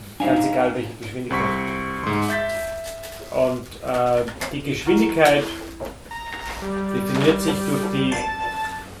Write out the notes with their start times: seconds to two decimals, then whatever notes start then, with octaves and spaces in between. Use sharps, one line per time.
0.20 D4 D#4 C5 F5 G#5
1.30 C2 C4 C6 C#6 B6
2.04 G#2 C6
2.29 E5 G6 A6 B6
4.86 E4 B4 F#5 C#6
6.11 A#5
6.62 G3
8.11 A5